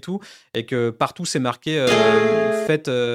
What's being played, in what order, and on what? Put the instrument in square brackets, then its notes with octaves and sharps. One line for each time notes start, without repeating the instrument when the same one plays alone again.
[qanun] A3 G#4 D#5 F5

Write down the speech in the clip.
tout. Et que partout, c'est marqué faites,